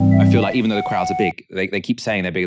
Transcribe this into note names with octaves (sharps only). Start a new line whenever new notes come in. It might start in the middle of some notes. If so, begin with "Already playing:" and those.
Already playing: G#2 E3 G3 C4
E5
E5
F#5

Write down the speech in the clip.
I feel like even though the crowds are big, they, they keep saying they're bigger